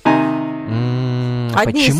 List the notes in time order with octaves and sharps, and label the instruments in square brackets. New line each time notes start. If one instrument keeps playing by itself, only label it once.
[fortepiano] C3 D#3 D#5 G#5 A#5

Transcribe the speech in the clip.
Одни из почему?